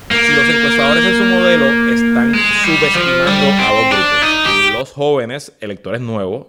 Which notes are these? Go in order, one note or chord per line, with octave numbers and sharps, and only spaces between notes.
A#3
G#3
G3
F3
G3
C4
D4
D#4
G4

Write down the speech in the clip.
Si los encuestadores en su modelo están subestimando a dos grupos, los jóvenes, electores nuevos